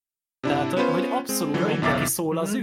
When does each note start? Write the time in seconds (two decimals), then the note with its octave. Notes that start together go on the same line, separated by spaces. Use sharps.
0.43 C3 D4 E4
0.77 B3 C#4 F4 B4 C5
1.29 G#3 C4
1.54 D3 E3 F#3
1.82 B1 E2 E5 D6 A6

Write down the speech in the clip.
Tehát, hogy, hogy abszolút Ja, nem igen. neki szól az Mhm.